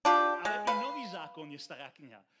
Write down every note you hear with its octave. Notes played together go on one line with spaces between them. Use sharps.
D4 F4 G4
G#3
B4 F5